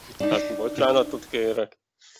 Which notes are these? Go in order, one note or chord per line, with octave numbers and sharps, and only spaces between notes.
D4 D#4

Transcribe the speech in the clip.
Hát bocsánatot kérek.